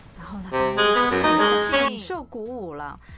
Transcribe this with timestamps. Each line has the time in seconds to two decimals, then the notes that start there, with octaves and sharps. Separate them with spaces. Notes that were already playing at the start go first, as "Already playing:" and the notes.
0.52 C3
0.77 G#3
0.95 B3
1.11 F#2
1.23 D#4
1.39 G#3
1.72 C#4